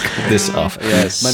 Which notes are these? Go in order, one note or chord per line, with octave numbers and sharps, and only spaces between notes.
G3
F#2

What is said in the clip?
cut this off. Yes. Maar